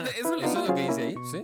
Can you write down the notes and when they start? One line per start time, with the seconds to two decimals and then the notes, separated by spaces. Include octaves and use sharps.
0.25 E4 B4
0.43 B3 D4 D#4 F4
0.56 G3 A#3 E4 F4
0.68 F#3 C#4 F4 G#4 C5 F5
0.88 A#3 C#4 E4 A#4
1.16 B2 C#6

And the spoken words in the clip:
eso, Eso leía. es lo que dice ahí. Sí.